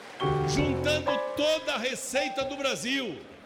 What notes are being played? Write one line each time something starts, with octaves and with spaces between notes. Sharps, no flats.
E1 D2 F#4 G4 C#6 G7
F1 C4 F#4 C5 C#7
C5 D5 G#5 B5 G#6
G5